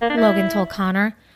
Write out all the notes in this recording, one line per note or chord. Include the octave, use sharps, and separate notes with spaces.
A#3
D4
E4